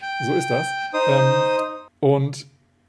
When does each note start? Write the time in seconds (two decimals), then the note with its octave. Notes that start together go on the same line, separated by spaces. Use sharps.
0.02 G5
0.94 D#4 C5 D#6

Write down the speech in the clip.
so ist das. Ähm, und